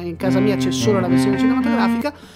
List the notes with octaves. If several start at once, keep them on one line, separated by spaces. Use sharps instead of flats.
C3
A#2
C3
C4
A#3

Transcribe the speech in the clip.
in casa mia c'è solo la versione cinematografica